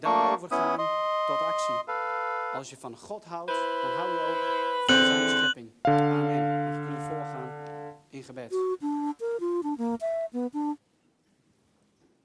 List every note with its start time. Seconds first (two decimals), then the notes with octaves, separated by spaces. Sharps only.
0.05 A3 A#3 D4 C#6
0.51 B3 C#4 E4 D#6
0.79 D#5 C6
1.88 A4 B4 F5
3.48 E4 B4 C5
4.89 E2 D3 E3 C4 F#6 F#7
5.85 D3 F5
8.51 F#4
8.81 D4
9.20 A#4
9.40 F4
9.63 D4
9.78 A#3
10.01 E5
10.33 B3
10.54 D4